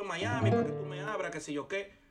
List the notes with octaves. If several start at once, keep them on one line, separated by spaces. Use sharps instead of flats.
G#2
C3
A2
A#3
D3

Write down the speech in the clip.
en Miami para que tú me abras, que sé yo qué.